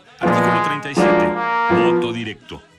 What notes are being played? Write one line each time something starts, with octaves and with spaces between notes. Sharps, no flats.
A#2 F3 G#3 B3 F4
F3 G#3 A#3 D4 F#4
A#3
F3 B3 F4